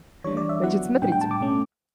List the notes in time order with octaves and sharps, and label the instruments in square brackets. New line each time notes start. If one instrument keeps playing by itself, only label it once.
[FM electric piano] E3 G3 D4 C#5
D5
E5
F#3 B3 E4 F#5
A2 G3 D4 G5
G5
A5
D6
B2 A3 C#4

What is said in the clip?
Значит, смотрите.